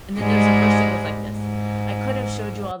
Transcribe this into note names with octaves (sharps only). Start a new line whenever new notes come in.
G#2 G3 G#3
G#2